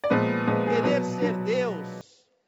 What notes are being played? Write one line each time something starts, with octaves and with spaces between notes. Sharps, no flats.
D5
A#2 F3 G#3 B3 B4
A#2 F3 G#3 B3
G#4
A#4
B2 F#3 B3 B4
B2 F#3 B3